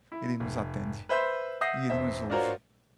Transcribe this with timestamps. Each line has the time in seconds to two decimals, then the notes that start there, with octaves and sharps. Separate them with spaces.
0.12 E4
0.40 F1
1.09 B4 C5 E5 C6 G6
1.61 E5 F#5 D#6 G6 A#6 C7
1.90 E1 C5 E5
2.30 D4 F4 F#4 A#4 C5 C#5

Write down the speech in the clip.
Ele nos atende. E Ele nos ouve.